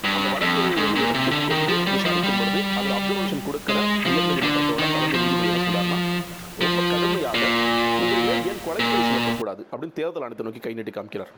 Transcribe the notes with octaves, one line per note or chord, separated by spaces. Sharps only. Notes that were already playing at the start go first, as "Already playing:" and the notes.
G2
F2
G#2
A#2
C3
D3
D#3
F3
G3
F3
G3
G#3
F3
D3
D#3
F3
F3
A#2
A#2